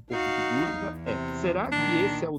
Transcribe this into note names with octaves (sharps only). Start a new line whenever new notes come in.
D#4 F#4 F5
E2
C3
A#2 D#3 D4